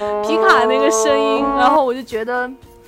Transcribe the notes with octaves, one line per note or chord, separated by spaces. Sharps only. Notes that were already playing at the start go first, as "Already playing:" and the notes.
Already playing: G#3
A3
C#4